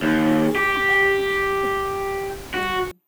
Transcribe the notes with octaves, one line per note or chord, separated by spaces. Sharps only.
D#2
G4
F#4